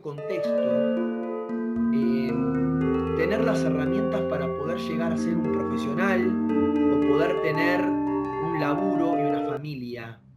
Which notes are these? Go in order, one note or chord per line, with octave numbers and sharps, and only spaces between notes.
A4 D#5
D5
A#3 D5
C5
A#3 A4
F4
A4
A#3
A#3
F4
C4 A#4
C4
G4 A4
A#4
G4 A4
C5
C4
C4
G4 C5
G4 C5
G4
A#3
A#3
D#4
G4 A#4
A#3
A#3
D#4
D4 A4
D4 A4
G4 A4
G4
D#5
D4 A5
D4
G4 A#5
A5
G4
G5
D4 F5
D#5
D4
F5
A4
A#4
A4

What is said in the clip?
contexto, em, tener las herramientas para poder llegar a ser un profesional o poder tener un laburo y una familia